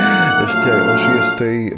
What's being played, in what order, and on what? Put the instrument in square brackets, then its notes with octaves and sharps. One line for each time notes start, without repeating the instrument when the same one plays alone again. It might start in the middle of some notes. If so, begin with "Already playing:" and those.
Already playing: [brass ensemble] F2 C3 D#3 A#3 [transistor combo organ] F#5
[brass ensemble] A#1 A#2 F#3 A3 [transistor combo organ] F5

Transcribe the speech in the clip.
ešte aj o 6.